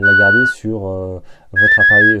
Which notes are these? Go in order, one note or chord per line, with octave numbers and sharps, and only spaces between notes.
F#6
G#6
A6
G#6
A6
G#6